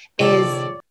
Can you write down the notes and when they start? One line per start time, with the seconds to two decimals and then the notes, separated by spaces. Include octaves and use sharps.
0.20 A#1 C3 D#3 F4 A4 C#5 D5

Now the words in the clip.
is